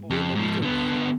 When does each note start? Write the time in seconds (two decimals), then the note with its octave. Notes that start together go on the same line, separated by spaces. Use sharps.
0.10 F2
0.35 G#2 F3
0.62 D3 B3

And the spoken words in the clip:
bolla di terrore.